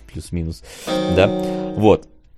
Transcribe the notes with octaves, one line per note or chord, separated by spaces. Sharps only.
D#3 F#3 C4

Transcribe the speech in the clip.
плюс-минус, да, вот.